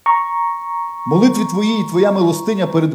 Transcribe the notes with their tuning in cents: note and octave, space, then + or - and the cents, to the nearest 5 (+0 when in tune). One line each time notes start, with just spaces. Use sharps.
A#5 +5 C#6 +0